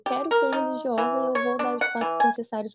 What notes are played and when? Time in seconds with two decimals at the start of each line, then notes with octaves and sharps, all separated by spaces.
0.06 G4
0.31 A#4
0.53 D#4
0.98 E3
1.35 C#5
1.59 D4
1.81 F#5
2.01 E3
2.20 G#5